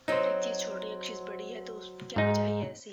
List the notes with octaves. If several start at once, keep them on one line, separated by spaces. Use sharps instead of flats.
F#3 C4 D#4 C5
G#2 D#4